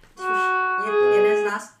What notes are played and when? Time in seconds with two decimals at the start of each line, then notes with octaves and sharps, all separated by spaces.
0.19 F#4
0.87 G#4